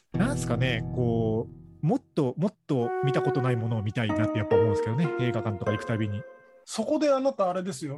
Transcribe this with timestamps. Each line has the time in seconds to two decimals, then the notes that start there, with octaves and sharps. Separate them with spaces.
0.14 F#1 B2 E3
2.79 F#4
4.09 D#4
4.51 A#4
5.04 F4
5.66 C5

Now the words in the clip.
なんすかね、こう、もっと、もっと見たことないものを見たいなってやっぱ思うんですけどね。映画館とか行くたびに。そこであなたあれですよ。